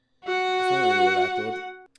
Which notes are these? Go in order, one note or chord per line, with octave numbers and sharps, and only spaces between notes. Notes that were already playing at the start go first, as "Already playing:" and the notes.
F#4 F#5